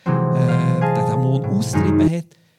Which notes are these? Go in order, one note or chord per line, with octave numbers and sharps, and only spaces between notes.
C3 E3 F#3 G#3 C4
C5 F5
G#4 D#5 F5 G#5 A5
A2
F#2 D#3 G#3 D#4